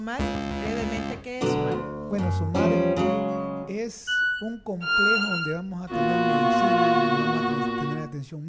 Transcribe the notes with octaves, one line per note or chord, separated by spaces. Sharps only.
C#2
B2 D3 F#3 B3 D4
D2
F#2
E2 G2 F3 G3 C#4
C#3 F#3 G#3
F#6
F6
A#2 B3 F4 F#4